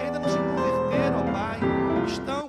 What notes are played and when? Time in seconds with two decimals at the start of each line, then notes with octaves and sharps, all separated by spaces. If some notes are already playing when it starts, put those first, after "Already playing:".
Already playing: E2 D5
0.23 C3 E3 G3 D5
0.57 E1 C5
0.92 E2 C3 E3 D5
1.27 G1 F5
1.61 F2 C3 E3 G3 G4
1.90 E4
1.96 C2 F4